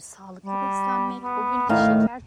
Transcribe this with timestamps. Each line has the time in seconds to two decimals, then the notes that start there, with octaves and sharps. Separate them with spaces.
0.46 G3
1.23 B3
1.69 A2 D#3 F5